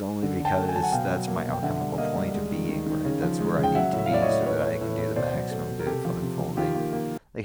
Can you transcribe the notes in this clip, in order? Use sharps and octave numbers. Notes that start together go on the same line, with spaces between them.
D3
D3
G5 A5
A3
G#5
F#3 A5
F#5 G#5
B2 F5 G5
F#3
A#3
B2
G5
D3 E5 F#5
G3
A#3 D#5 F5
G3
G#3
D#3
D#3
D#3
C#3
F3
G#3
C#3
G5
F#3 E5 F#5
A2
E5
F5
A2 D5 E5
C#5 D#5
A2
A2 B4 C#5
A2
A2
A2
B2 C5 D5
F#3
A3
B2
A#4
C3 G4 A4
F3
C3
F3
D#3 F4 G4
A#3
A#3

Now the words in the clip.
only because that's my alchemical point of being, right? That's where I need to be so that I can do the maximum good for unfolding. Like